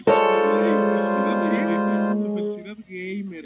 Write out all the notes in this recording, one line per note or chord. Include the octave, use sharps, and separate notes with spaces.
G3 G#3 F4 A4 C5 C#5